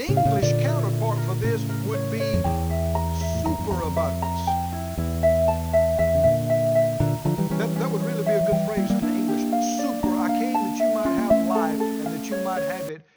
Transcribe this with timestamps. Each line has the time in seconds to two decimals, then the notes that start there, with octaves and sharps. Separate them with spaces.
0.08 A2 C#3
0.17 F5
0.25 A2 C#3
0.42 A#2 D3 D5
0.67 E4
0.93 E4
1.18 A#4
1.44 A2 C#3 A#4
1.69 A#4
1.94 C#5
2.20 C#5
2.34 F2
2.44 E2 G5
2.70 E5
2.95 A#5
3.21 E5
3.34 A2
3.46 E2 G2 A#5
3.59 E2 G2
3.71 E2 A#5
3.84 F2
3.96 E5
4.22 A#5
4.47 G5
4.72 E4
4.97 E2 E4
5.23 E5
5.48 A5
5.73 E5
5.99 E2 E5
6.15 C#3
6.24 A#2 D3 E5
6.50 E5
6.75 E5
7.00 A#2 D3 A#5
7.25 D3 F3 A#5
7.38 E3 G3
7.50 E3 G3 C#4
7.76 C#4
8.02 C#5
8.26 E5
8.41 F3
8.52 E3 G3 G5
8.77 G3 A#3 E4
8.90 G3 A#3
9.02 A#3 D4 E4
9.28 G4
9.52 F5
9.79 D5
10.03 A#3 D4 A#5
10.29 F5
10.55 A5
10.80 E5
11.05 C#4 F4
11.18 A#3
11.30 A3 C#4 E5
11.55 A4
11.80 A4
12.06 F5
12.31 C#5
12.56 C#5